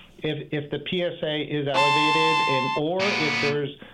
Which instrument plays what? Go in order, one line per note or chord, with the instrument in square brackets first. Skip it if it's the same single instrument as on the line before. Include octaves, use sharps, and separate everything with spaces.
[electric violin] A5 C6
[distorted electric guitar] A#2 B3